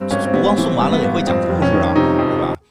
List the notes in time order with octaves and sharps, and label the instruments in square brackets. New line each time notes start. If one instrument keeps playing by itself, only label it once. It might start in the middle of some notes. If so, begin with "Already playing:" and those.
Already playing: [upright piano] G2 C4
G#1 C#4
C4
G3 B3
E3 C4
G2
B3
G#1
F2 C4
F1
C#4
D#3
C3 D#4
F2